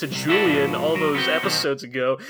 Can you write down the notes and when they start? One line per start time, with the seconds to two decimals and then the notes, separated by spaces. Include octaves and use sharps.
0.12 C2 C3
0.29 E4 F#4 A4 B4 C#5 D5
0.45 G#2 B2 F3
0.95 F#3 A#4
1.15 B3 C4 F#4 G5
1.43 B2 D#3 F#3 C4